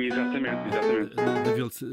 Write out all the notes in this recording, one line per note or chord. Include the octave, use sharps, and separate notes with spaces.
B3 B4
B1 B2
G#4
A3 A4
B1 B2 G#4
F#4
G#4
A3 A4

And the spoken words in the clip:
Exatamente, exatamente. Uh, David,